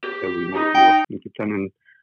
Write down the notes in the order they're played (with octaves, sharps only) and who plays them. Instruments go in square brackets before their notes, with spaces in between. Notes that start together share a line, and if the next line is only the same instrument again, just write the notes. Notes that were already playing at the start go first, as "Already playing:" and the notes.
[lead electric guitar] G4
D#4 A#5
[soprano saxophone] G5